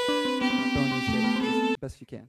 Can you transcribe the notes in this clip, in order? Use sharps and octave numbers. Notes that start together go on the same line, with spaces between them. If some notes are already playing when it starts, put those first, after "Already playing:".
Already playing: B4
D4
C4
B3 G4
C4
B3
C4
A3
B3
C4
B3 A4